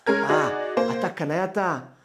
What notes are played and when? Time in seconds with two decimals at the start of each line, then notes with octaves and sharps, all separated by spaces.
0.06 G#3 C#4 A#4 G#6
0.29 D#4 F#4 G#4 D5
0.77 A#3 C5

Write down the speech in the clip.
אה, ah, אתה קנאי אתה?